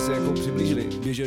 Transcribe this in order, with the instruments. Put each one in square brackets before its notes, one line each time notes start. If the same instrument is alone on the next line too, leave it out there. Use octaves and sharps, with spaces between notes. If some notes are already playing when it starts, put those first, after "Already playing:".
Already playing: [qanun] C3 G3 C4
[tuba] F3
G2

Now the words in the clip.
se jako přiblížili. Běžel